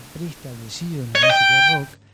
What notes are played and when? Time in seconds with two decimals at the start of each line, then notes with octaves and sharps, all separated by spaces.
1.15 C#5
1.23 D#5
1.30 G5